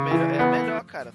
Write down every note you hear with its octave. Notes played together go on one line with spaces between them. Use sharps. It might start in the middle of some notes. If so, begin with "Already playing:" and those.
Already playing: C#3
E3
B3